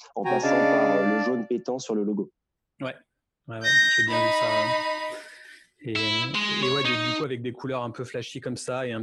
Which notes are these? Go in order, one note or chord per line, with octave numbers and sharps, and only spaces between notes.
C3 F#4 G5 G#5 A#5
C#3 D4 D5 D#5 F5 A5
G6 A#6
D#4 B5
E4
G#3
C#5
D#4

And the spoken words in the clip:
en passant par le jaune pétant sur le logo. Ouais, ouais. J'ai bien vu ça. Et, et ouais, du, coup, avec des couleurs un peu flashy comme ça et un